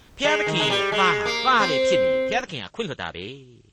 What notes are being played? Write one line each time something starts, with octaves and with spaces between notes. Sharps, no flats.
G#3
D#3
G#3
G3
G#3
A#3
C4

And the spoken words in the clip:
ဘုရားသခင်ရဲ့သားဟာသားပဲဖြစ်နေလို့ဘုရားသခင်ကခွင့်လွှတ်တာပဲ။